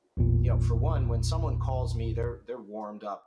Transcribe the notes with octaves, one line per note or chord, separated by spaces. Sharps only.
A1 E2 A#2